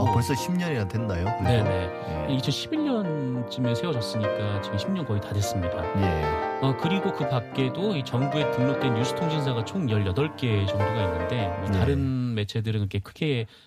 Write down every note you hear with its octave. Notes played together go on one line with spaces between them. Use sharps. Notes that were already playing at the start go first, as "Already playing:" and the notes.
A#2 G5 A#5
F3 C4 D#4
A#2
F3 C4 D#4
A#2 F5 A5
D#5 G5
F3 C4 D#4
A#4 D5
A#2
F3 C4 D#4
A#2
G3 D4
A#2 A#4 D5
G3 D4
A#2 A#4 D5
G3 D4
D5
A#2 C5 D#5
G3 D4
A#2
A3 D#4
A#2 D5 F5
C5 D#5
A3 D#4
A4
A#2 G4
A4
A3 D#4
G4
A#2
G4 A#4
A3 D#4
G4 A#4
C3 D5 F5
D#3 G3 C4 D#4
C3
D#3 G3 C4 D#4
F5
D#5
C3 A#4 D5
A#4 D5
D#3 G3 C4 D#4
G4 A#4
C3 A4
A4
D#3 G3 C4 D#4
G2
D#3 A3
G2
D#3 A3
D5
G2 A4 C5
A#4 D5
D#3 A3
C5 D#5
G2 D5 F5
A3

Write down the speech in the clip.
아, 벌써 10년이나 됐나요? 그래서. 네네. 예. 2011년쯤에 세워졌으니까 지금 10년 거의 다 됐습니다. 예. 어 그리고 그 밖에도 이 정부에 등록된 뉴스 통신사가 총 18개 정도가 있는데 뭐 예. 다른 매체들은 그렇게 크게